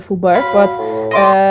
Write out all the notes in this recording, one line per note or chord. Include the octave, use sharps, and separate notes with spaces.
F#3 F5 B5
A2
D#5 C6 D6